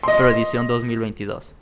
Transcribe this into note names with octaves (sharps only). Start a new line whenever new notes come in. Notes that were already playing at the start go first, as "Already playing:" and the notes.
D#5 C6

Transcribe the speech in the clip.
pero edición 2022.